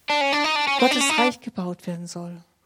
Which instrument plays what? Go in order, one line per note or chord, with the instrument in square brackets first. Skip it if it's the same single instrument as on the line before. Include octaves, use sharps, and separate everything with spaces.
[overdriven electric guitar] D4
C#4
D4
D#4
D4
C#4
C4
D4
C#4
D#4
D4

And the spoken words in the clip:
Gottes Reich gebaut werden soll